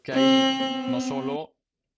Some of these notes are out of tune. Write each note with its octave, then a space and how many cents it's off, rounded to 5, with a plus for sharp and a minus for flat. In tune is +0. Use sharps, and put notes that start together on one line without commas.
C4 +30
C4 -45